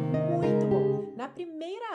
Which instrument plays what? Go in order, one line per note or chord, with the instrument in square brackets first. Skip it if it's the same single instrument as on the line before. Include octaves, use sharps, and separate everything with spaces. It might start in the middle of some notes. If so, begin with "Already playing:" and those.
Already playing: [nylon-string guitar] C3 D#3 A#3
D#5
C#3 G#3 D#4 A#4
G4